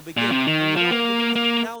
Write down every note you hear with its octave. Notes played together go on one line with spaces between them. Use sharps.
A#2
C3
D#3
F3
A#3
A#3